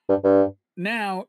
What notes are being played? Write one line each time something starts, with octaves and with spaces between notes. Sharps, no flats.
G2
G2